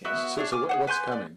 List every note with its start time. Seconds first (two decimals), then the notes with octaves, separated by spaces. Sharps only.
0.05 B3 F#4 E5 E6
0.38 C#4 D4 G#4 D5
0.52 G#5 D6 F6
0.69 G#4 C5 F#5
0.87 B4 G#5 C6 G6
1.12 D5